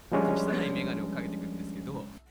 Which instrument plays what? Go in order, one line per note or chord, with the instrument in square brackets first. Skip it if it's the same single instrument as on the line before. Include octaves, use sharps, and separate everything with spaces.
[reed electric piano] F3 G3 G#3 C#4 D4